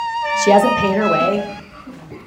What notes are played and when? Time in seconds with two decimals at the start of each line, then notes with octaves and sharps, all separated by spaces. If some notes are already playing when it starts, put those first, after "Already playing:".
Already playing: A#5
0.24 D5
0.61 D#5
1.01 E5 G#5